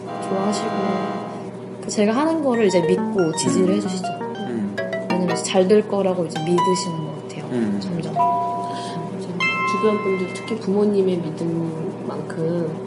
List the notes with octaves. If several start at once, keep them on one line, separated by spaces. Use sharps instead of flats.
G#2 E3 G#3 G4 F5
A#6
A#5
A#4
A3
F6
A#5
C#4
D#4
F#3
F5
A#3
G5
C#5 E5 G#6
E5
A3 E4 G5 A#5
G4 A#4 D#5 F#5 B5
G5
B5
F5 B5
C6 E6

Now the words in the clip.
좋아하시고 그 제가 하는 거를 이제 믿고 지지를 음. 해주시죠. 음. 왜냐면 잘 될 거라고 이제 믿으시는 것 같아요. 음. 점점. 주변 분들 특히 부모님의 믿음만큼